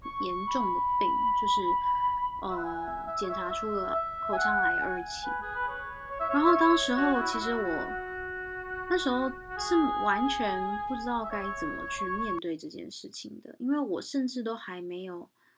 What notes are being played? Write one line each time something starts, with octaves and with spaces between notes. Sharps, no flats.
C#6
B5
E5
F#5
G#5
E5
E5
C#5
E5
E5
E5
G#5
F#5
F#5
G#5
B4
G#4
B4
C#5
C#5
E5
C#5
E5
C#5
F#4
F#4
E4
E4
F#4
F#4
F#4
F#4
G#4
E5
C#5